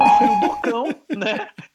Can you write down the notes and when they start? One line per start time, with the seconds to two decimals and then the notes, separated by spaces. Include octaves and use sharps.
0.01 G#5